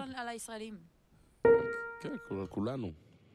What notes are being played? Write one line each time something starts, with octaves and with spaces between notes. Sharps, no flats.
A#4